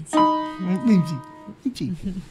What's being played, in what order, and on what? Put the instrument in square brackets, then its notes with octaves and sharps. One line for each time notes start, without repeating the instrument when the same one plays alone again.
[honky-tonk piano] D#4 B5